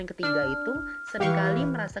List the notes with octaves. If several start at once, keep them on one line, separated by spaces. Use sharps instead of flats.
D4 F6
E3 G4 F5 C#6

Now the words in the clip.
yang ketiga itu sering kali merasa